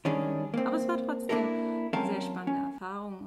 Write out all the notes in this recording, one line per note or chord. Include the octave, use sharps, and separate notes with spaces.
D#3 G3 C#4 D4 G#4
A#3 C4
A#3 D4 E4 A4 A#4
F#3 C4 C#4 A#4 F5 A5
C#4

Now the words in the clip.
feiern. Aber es war trotzdem eine sehr spannende Erfahrung